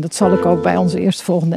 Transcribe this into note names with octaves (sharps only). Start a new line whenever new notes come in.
F2 A4 B4
A#3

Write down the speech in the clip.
dat zal ik ook bij onze eerstvolgende